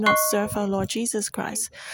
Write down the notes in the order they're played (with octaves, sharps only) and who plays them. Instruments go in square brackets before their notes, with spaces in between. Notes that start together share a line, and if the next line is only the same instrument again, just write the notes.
[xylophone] D#5 C6 C#6 F#6 C7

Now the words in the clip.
not serve our Lord Jesus Christ,